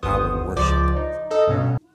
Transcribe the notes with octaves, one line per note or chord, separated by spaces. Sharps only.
G1 D#2 B3 C5 D#6
C#2 F3 D5 D6
D#4
D#4 A4 D#5
G2 B2 C#4